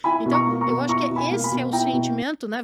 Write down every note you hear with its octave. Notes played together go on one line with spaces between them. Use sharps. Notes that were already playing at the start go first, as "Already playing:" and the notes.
E4 G#5 B5
B2
A#5 C#6
A#3
A#5 C#6
B2
E4 A#5 C#6
B2
G#5 B5
A#3
G#5 B5
B2
E4 G5 A#5
B2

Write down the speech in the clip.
Então, eu acho que esse é o sentimento, né?